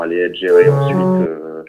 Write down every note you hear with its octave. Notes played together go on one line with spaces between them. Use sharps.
A4
C#3
F#3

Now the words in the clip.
allait être géré ensuite